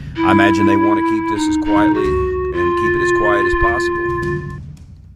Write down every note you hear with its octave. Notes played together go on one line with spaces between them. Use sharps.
E4
D#4
D#4
F#4
F4